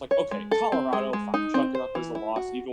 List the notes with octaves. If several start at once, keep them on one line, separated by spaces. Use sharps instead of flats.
C#5
G#3
A4
C4
G#3
G#3
D#4
C4
C5
E3
E4
F#4